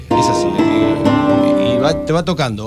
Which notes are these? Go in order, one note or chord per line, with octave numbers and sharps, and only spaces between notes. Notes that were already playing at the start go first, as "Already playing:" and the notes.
G#3 D#4 F4
D#3
G3 D4 E4
D3
G3 C4 D4
G3